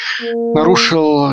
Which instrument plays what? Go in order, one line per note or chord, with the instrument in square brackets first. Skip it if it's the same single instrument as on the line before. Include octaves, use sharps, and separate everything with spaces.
[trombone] A#3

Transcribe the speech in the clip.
нарушил,